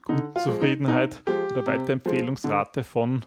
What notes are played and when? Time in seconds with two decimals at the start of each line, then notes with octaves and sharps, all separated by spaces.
0.09 D3 D#4
0.36 F4
0.48 F3 G#3
0.62 D#4
0.88 C3 D#4
1.27 F3 G#3 G4
1.66 C3
2.06 F3 G#3
2.44 D3